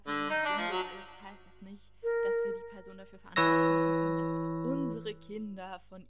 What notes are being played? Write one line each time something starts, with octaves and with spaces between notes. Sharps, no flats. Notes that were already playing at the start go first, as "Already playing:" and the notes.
D3
D#4
D4
F3
F#3
A#4
E3 B4 C#5 E6 A#6